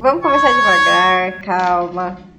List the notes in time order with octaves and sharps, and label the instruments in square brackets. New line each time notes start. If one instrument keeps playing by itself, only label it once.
[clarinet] C#6 [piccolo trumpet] G#6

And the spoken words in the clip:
Vamos começar devagar, calma.